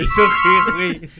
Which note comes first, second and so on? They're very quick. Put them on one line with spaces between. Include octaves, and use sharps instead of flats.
E6 B6 C#6 C6 F6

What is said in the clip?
Eso qué, güey.